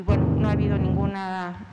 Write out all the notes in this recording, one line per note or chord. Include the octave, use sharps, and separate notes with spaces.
E2 A2 C3 D#3